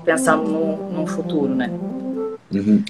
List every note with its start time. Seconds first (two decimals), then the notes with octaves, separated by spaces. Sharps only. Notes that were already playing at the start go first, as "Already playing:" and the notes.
0.12 C4
0.27 A3
0.43 G3
0.59 G3
0.75 G3
0.91 F3
1.07 G3
1.22 F3
1.38 G3
1.55 A3
1.67 F3
1.79 G3
1.90 C4
2.02 C4
2.15 A4